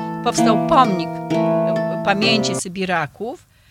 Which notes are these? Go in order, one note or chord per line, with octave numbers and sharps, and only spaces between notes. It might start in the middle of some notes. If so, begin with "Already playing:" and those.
Already playing: E3 A3 A4
E3 A#3
A#4
E3 A3 A#4
A4
C3 G3 A#3 G4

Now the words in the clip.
powstał pomnik y, pamięci Sybiraków.